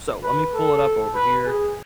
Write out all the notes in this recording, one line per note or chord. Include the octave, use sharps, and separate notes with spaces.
B4
A4
B4
G#4